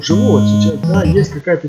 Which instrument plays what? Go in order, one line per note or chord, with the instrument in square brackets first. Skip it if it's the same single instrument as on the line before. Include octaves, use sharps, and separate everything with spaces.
[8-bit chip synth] G#2 G#3
E3
F#2 F#3
E2 E3
D3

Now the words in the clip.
живу вот сейчас, да, есть какая-то